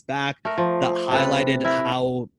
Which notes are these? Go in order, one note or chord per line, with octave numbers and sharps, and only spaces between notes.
A3 A#4
F3
C3 A4 B4
E4 A#4 E5